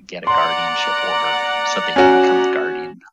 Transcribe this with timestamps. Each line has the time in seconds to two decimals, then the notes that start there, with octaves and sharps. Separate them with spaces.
0.27 D5 F#5 A#5 C6
1.96 C#4 F#4